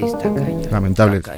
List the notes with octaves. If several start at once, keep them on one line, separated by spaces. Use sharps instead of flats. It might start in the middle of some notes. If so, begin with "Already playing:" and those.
A#3
D4
G#3
C#3
E3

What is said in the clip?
está cañón. Lamentable.